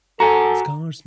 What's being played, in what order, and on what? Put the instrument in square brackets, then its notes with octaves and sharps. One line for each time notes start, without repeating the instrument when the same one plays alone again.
[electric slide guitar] F#4 F#5 G#5 [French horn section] A4 [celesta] A#5